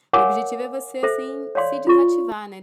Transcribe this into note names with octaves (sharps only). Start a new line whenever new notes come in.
A#4 C#5 F5 F#5 G#5 D6
A4 C5 E5
C#5 D5 F5 C6
F4 C#6